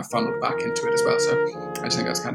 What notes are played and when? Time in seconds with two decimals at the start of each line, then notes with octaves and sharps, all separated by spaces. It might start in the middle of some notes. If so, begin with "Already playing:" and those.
0.10 D2 D3 F3 A#4
0.45 F2 D#3 A#4
0.81 D2 C3 F3 A#4
1.16 D2 D3 F3
1.51 D#2 D3 F3 G#4
1.86 F2 D3 F3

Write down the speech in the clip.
of funneled back into it as well. So I just think that's kind